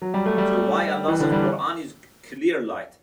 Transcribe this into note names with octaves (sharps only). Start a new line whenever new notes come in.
F#3
G3
A3
G3
E3
D3
G3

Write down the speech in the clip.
So why Allah says Quran is clear light?